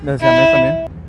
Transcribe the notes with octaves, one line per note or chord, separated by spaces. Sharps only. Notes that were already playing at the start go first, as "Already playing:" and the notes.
E4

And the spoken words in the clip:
De Siamés también.